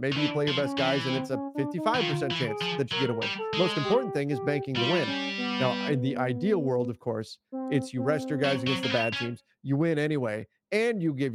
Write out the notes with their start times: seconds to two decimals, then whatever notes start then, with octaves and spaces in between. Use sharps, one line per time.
0.12 D#3
0.17 E3 D4
0.48 F3
0.63 C#4
0.78 E3
1.08 C4
1.32 C#4
1.55 D4
1.78 D#4
1.95 E3
2.00 D#3 F4
2.31 E3
2.47 G#4
2.62 F3
2.92 F#3 A#4
3.23 G3
3.38 A4
3.53 G#3
3.84 G4
4.31 G4
4.76 G3 F4
5.07 C#4
5.38 B3
7.52 C4
7.98 C4
8.44 F#3
8.67 F#3
8.84 A#3
8.90 B3
9.13 C#4